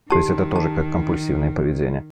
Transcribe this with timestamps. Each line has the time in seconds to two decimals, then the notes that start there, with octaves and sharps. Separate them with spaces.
0.10 D#3 G4 A5
0.56 A5